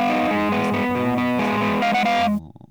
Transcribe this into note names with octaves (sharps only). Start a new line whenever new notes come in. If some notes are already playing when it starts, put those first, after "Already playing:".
Already playing: B3 F5
D#4
G#3
B3
B3
B2
B3
G#3
B3
G#3 F5
F#5
B3 F5